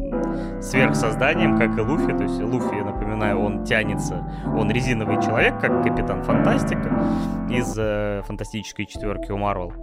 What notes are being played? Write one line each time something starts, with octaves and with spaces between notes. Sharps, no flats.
G2 E3 B3
A1 G2 D3 G3
A2 E3 A3
C3 F3 C4
C2 B2 G3 C4
G2 F3 A3 D4
E1 E2 D3 G3
E1 D2 D3 G3
A2 G3 B3 F4 B4
E2 B2 B3 F4
A1 G2 D3 A3 E4
F2 E3 A3 D4
C3 E3 G3 B3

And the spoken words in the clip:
сверхсозданием, как и Луфи. То есть Луфи, я напоминаю, он тянется, он резиновый человек, как Капитан Фантастика из э, фантастической четверки у Марвел.